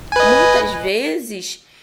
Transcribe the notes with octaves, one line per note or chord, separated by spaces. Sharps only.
B4 D#5 G#5